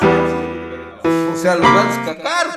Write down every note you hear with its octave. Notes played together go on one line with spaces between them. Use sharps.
E2 G3 B3
E3
C3 A#3 B5 D6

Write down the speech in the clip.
Ah, el siguiente que venga. o sea, los va a descacar,